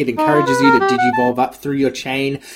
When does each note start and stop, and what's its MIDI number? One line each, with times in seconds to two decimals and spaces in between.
0.18 0.33 63
0.34 0.45 65
0.46 0.62 71
0.63 0.77 70
0.80 0.95 67
0.98 1.10 78
1.13 1.28 81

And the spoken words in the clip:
It encourages you to Digivolve up through your chain